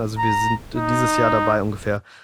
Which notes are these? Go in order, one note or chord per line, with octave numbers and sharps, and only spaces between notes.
A#5
D#4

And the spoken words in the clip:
Also wir sind dieses Jahr dabei, ungefähr